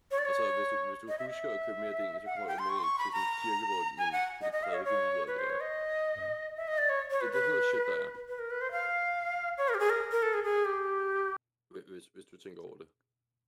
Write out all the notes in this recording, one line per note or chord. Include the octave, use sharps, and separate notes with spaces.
C#5
D5
C#5
D#5
E5
E5
F#5
F5
G5
C6
C#6
C6
C#6
B5
A#5
G#5
F#5
D#5
D#5
F5
C#5
C#5
B4
C5
C#5
D#5
E5
D#5
D5
C#5
C#5
B4
B4
B4
A#4
B4
C5
F5
C#5
A#4
G4
G#4
A#4
A#4
A4
G#4
G#4
G4